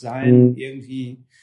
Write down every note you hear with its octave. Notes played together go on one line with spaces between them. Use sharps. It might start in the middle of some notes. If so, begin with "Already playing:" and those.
B2